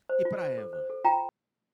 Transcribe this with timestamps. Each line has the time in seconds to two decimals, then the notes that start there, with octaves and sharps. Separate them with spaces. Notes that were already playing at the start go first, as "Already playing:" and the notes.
0.09 C5
0.25 F4
0.41 C5
0.57 A4
0.73 C5
0.90 A4
1.04 F4 G5 A#5